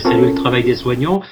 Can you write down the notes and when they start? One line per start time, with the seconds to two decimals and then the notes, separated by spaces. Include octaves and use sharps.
0.05 C4 C#4 F4 A4 A#4 A5